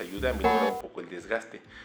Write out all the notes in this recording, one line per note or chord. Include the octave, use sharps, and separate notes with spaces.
C#2
A3 A#3 A#4 C#5 F#5 G#5 B5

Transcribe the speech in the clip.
ayuda a minorar un poco el desgaste.